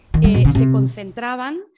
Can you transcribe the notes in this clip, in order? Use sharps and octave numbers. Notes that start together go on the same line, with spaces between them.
D#3
G3
B2
C#3
C3